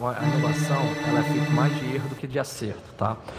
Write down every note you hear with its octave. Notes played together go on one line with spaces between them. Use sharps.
D3 D#3 D4 A5 B6